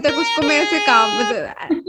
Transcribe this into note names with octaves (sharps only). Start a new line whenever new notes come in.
A#4
A#4
G#4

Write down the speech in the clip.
तक उसको मैं ऐसे काम मतलब,